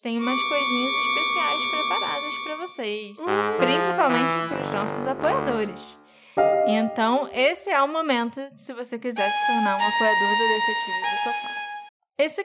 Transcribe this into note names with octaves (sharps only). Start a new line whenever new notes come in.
C#6 D6
G#2
F3
E3
G1
D2
G4 D#5 F5
G#5
A#5
G#5